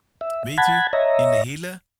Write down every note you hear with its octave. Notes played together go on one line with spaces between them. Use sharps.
E5
F#5 A5 B5 G#6
C#5 D#5 E5 A#5